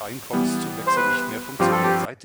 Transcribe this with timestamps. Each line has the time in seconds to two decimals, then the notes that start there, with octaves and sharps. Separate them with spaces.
0.33 E3 G3 B3
0.87 C5
0.96 B4
1.59 G2 F3 C4 F4 G4
1.71 A4
1.83 G4